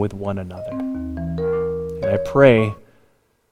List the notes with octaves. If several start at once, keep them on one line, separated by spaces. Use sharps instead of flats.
D#5
C4
D#2
E3
A#4
D6
C#5
C#6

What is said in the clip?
with one another. And I pray